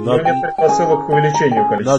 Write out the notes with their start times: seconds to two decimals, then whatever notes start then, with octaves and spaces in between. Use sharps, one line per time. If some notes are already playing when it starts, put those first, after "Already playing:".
Already playing: F4 G#4
0.25 G5
0.58 G5
0.69 C#4 G#4 G#5
0.91 A#5
1.13 G#5
1.34 A#5
1.51 G5
1.56 C#4 G#4 G#5